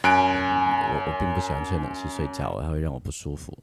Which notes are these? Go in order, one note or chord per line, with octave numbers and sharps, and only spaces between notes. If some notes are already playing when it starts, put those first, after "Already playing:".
F#2 G#5 F#6 D7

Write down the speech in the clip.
呃，我我并不喜欢吹冷气睡觉，它会让我不舒服。